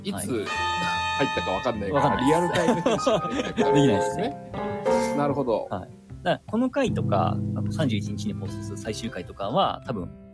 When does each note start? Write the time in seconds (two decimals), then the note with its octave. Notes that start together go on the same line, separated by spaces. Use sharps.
0.46 D#5 A5
1.96 G#5 A5 B5 C6 F#6 A6
2.96 G5 D#6
3.60 G#4 C5 F5 A5 G6
4.54 G3 G#3
4.85 A#3 F#4 A4 C5
6.87 G#2 C3 E3